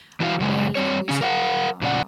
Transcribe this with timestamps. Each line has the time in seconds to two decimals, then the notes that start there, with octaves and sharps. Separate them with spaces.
0.20 E3 E4 F#4 E5 F5
0.40 F#2 C#3 G#3
0.75 G3 C4 C#5
1.09 C#3 C#4
1.21 A#4 F5 F#5
1.81 F2 A#2 C#3 D5 F#5